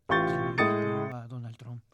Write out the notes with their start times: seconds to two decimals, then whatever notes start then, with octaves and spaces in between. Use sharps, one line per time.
0.09 A1 F4 G4 C#6 G6 A6
0.58 A2 G#3 D#6 A6 C#7